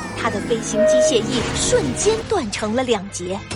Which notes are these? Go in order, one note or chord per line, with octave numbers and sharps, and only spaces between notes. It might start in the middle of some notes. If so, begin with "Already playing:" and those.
Already playing: G#2 F#3 B3 E4
D#3 G#3 C#4 E4 A#4
C#3 G#3 D#4 F#4 A#4 D#5